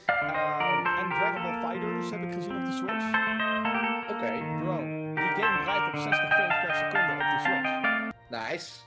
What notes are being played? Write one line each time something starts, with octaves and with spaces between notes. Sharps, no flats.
D5 F5
D3
C5 D#5
F3 A#4 D5
A4 C5
F3
G4 A#4
A#3 A4
F3
F3
C4
A3 A4
A4 C5
A3
C5 D#5
A#3 A4
G4
A4
A#3
D#3
D#3
D3 G4 A#4
A4 C5
D3
A#4 D5
D3
D#5 G5
D3 D#5 G5
F5 A5
D3 D#5 G5
F5 A5
D3
G5 A#5
C4 F5 A5
D#5 G5
A3 D5 F5